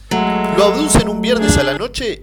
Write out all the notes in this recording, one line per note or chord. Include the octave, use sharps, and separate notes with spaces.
F#3 G#3 A3 A4
D4 G#4